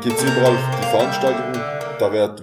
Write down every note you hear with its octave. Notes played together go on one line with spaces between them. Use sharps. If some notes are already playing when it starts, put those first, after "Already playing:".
Already playing: A#3
A4
C3
A#4
C3 C5
A#3
F5
G3 E5
D3
D3
A#3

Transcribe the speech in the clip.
gibt's überall die Veranstaltungen, da wird,